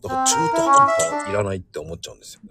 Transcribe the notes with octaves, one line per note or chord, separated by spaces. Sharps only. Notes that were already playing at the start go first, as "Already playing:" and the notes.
C4
A#4
E4
C#4
E5
D4